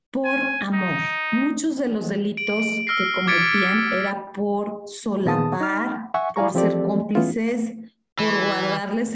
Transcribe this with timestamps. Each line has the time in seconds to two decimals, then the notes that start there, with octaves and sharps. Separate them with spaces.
0.25 G#5
0.73 D#4
2.37 D7 F#7
2.60 D7
2.87 E6 F6 A#6 C7
3.27 D6 G#6 A6 B6 C#7 D7
3.52 G#6 C#7
5.26 A#2 D#3 B3 G#4 A5 D#6
5.61 D#4 F6
6.14 E5 F#5 G#5 C#6
6.36 E4 D5 F5 G#5 A#5 C#6
6.54 E3 F3 C4 G4 A4 D5
7.15 E3 B3 C#4 E4 F4
8.19 E3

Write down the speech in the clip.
por amor. Muchos de los delitos que cometían era por solapar, por ser cómplices, por guardarles